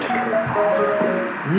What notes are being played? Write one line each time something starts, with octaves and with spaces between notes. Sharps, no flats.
A#3 F#5
A#3 E5
G#4 D#5
C#5
G#4
D#5
A#3
C#5